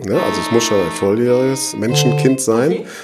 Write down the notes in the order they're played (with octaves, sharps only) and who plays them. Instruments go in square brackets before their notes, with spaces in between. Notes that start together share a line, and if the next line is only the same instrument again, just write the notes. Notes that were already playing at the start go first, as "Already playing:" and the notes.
[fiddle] A3 D#4
D#4
[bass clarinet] D3 [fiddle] C5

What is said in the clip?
Ne? Also es muss schon ein volljähriges Menschenkind sein, okay.